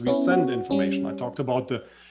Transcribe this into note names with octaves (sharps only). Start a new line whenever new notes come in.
B3 C#4 E4
F#4
G3 C#4